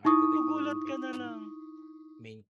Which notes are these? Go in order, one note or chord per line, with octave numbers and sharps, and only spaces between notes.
D#4 E4 C#6 D#6